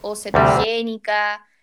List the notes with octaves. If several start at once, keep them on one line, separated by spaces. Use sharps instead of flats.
D2 C3 G3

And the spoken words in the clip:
o cetogénica,